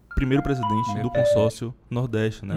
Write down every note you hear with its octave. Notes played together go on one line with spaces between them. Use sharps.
F6
F5
B5
F5
D5